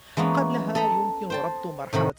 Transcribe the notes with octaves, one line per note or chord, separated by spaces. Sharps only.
E3 G#3 A#3 B3 C#4
A4 D#5 A#5 B5
C5 G5 A5
A2 C3 D#3 F#5 B5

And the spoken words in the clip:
قبلها يمكن ربط مرحلة